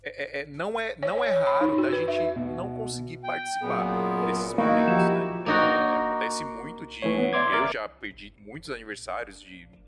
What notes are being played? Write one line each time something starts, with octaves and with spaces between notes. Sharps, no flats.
C#5
C#5
C#5
B5
D#4
F#4
B4
E5
B2
G5
F#2 A#2 B3 G#4
A#4
D#3 A#3 D#4 E4 F#4 F5
F3 G4 E7
A#3 D#4 F#4
E3 A3 C#5
B3
D5 E5 C6 D6 G#6
A#4 D6 A6